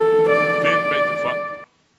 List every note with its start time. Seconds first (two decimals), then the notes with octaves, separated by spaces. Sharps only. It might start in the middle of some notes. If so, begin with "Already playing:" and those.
Already playing: A4
0.30 D5
0.66 D5